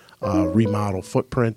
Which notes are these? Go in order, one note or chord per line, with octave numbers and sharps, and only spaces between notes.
C5
D#4
C#5
A3
B4